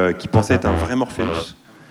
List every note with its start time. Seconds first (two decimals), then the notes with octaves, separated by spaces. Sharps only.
0.35 G#2
0.50 F#2
0.65 E2
1.19 F#2
1.29 E2